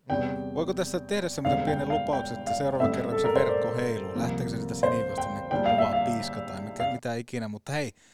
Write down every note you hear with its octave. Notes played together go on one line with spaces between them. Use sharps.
E2 C3 G3 G5
E1 E2 D3 G3 C4 F5
G5
F5
G5
F5
A1 A2 G3 C4 E5
A4
A#4
C5
D5
C2 C3 F3 A#3
C5
G5
A#1 A#2 G3 G5
F5
E5
F5
F5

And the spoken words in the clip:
Mm. Voiko tässä tehdä semmoisen pienen lupauksen, että seuraavan kerran kun se verkko heiluu, lähteekö se sitä sinivasta kovaa piiska tai mikä, mitä ikinä, mutta hei,